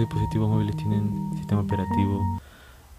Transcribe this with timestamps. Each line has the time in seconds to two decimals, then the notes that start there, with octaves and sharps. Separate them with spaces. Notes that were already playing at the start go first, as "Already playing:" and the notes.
Already playing: D#3 A#5
0.13 D#3
0.32 D#3
0.53 D#3
0.73 D#3
0.92 G3
1.12 D#3
1.32 D#3
1.51 G3
1.71 F#2 A#5
1.91 A#3 A#5
2.11 F#2